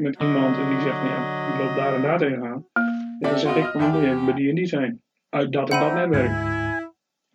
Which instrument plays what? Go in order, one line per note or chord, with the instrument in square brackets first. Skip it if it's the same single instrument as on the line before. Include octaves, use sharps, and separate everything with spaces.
[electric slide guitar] D3 [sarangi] F#3 [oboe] D#5
[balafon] A#3
[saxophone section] C3 [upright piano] A4 D5 E5
[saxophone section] B2 F4 [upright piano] F#4 D#5
[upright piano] D#5 F6
[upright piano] E2 E5 G5 [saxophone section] A3 D4
[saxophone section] G4
[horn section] D4 A#5 [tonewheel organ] C5 E5 G5 [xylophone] F#5 B5 D#7
[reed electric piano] D2 G#2 [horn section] E4 [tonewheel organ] G#5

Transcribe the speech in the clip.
met iemand en die zegt van ja, ik loop daar en daar tegenaan. Ja, dan zeg ik van dan moet je even bij die en die zijn. Uit dat en dat netwerk.